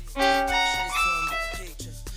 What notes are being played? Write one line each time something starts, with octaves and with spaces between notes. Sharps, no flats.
C#4 G4
F#5 A#5
D6 E6
E5